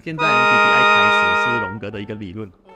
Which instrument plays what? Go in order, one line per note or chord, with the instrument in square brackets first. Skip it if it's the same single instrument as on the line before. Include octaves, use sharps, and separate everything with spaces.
[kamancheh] G#3 D#6 [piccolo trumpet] A#4